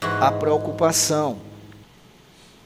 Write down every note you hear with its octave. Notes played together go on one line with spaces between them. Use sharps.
G#2 E3 F#4